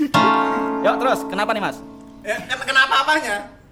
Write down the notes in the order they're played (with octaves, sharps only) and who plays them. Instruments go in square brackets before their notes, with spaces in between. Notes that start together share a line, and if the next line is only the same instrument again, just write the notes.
[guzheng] A3 C#4 D#4 F4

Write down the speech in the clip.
Yuk terus, kenapa nih Mas? Ya, ken- kenapa apanya?